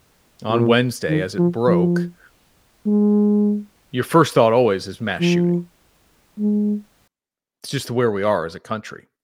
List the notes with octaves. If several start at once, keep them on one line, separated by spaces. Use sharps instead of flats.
A#2
D#3
F3
F3
G#3
F3
G#3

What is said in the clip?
on Wednesday as it broke, your first thought always is mass shooting. It's just where we are as a country.